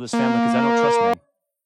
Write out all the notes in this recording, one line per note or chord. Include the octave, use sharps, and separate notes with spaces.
A#3